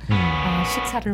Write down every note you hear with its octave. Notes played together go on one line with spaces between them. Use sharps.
B3 C#4